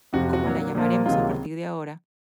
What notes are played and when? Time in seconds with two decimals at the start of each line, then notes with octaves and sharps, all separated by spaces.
0.13 F2 C3 F3 F#4
0.33 F#4
0.44 A#2 F#3 A#3
0.75 A#2 F3 A#3
1.06 C#2 C3 D#3 F#3 A#3 F4